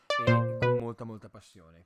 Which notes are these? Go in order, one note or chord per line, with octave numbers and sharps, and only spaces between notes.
D5
A#2 C5
B2 B4